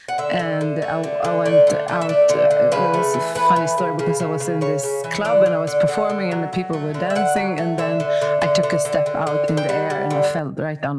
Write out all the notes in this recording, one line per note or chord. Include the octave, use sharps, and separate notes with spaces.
F#5
D3 E5
D3
D3
A3
D3
D3
A3 D5
D3
A3
E5
A3 D5
D3
D3
C#3 B4
A3
E3
A3 B4
E3
C#3
C#3
C#3
C#3
C#3 C#5
C#3
E3
D3 D5
D3
D3
D3 F#5
D3
F#3
F#3
A3
D3
E5
D3 F#5
F#3
A3
D3 E5
D3
D3
D3
D3
D3
D3
D3
D3
G5
G3 F#5
G3
D3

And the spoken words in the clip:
and I, I, went out. Uh, it was a funny story because I was in this club and I was performing and the people were dancing. And then I took a step out in the air and I fell right down